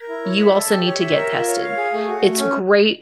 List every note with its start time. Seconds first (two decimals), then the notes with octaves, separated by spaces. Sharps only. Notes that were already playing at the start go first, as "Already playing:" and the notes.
Already playing: A#4
0.09 E4
0.24 C#5
0.41 E5
0.55 A4
0.71 G4
0.86 C#5
1.01 E5
1.16 A#4
1.32 F4
1.48 C#5
1.62 F5
1.77 G#4
1.93 A3
2.08 F#4
2.24 A3
2.38 C#4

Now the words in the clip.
you also need to get tested. It's great.